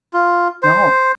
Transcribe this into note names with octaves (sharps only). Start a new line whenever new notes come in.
F4
C5